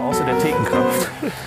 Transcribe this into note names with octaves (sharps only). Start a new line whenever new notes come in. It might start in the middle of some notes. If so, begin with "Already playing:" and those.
Already playing: B3
F#3 A4
B2 A#4
F#3 B4
B3 C5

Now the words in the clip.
außer der Thekenkraft.